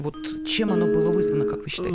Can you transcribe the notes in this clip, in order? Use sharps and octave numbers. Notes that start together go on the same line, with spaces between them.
D#4
A3 D#4 E4 G#4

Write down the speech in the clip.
Вот чем оно было вызвано, как вы считаете?